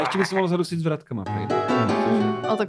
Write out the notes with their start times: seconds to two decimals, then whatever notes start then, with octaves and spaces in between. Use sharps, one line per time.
1.26 G#2
1.50 F#4 G#4 A#4 E5
1.68 B3 C#4 A4 E5 F5 G5
1.88 G#3 A3 C#4 F4 G4 A4
2.20 F#4
2.44 D5 F#5